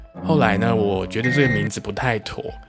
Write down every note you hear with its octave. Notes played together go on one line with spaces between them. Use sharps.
F#2
D3 F3 A#6 C7